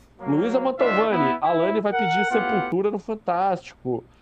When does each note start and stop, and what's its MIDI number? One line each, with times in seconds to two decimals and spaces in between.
0.20 0.67 54
0.20 0.67 58
0.79 1.05 45
0.79 1.05 51
0.79 1.05 60
0.79 1.05 62
0.79 1.05 65
0.79 1.05 76
1.11 1.34 59
1.11 1.34 64
1.44 1.77 64
1.93 2.29 70
1.93 2.29 78
2.31 2.70 45
2.31 2.70 59
2.31 2.70 65
2.31 2.70 67
2.31 2.70 78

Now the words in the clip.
Luísa Mantovani, Alane vai pedir sepultura no Fantástico.